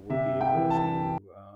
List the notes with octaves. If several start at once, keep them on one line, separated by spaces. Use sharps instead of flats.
C3 E5
G5
E3
A5